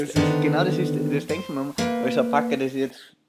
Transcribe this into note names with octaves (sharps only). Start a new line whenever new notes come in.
D3 D#3 B3 D4 B4 C5
C5
A#3 B4